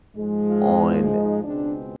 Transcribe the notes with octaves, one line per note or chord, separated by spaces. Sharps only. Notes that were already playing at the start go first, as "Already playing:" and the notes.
G#2 F3 G#3
F4
F4
D#4
C#2 B2 G#3 C4 D4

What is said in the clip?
on